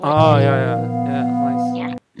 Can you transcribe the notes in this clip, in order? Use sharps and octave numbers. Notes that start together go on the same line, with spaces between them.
A#2 D#3 F3 F5
B3